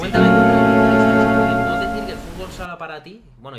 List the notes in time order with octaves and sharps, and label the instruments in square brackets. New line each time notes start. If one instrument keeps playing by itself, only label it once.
[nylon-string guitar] A#2 F#3 C4 [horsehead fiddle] A3 C#4 [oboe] F5